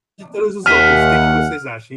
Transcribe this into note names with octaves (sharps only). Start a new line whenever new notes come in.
D#2 E5 F#5 G#5 F6